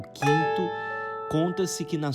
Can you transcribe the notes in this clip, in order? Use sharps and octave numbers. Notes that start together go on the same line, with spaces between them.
A4 G#5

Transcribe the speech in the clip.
V. Conta-se que na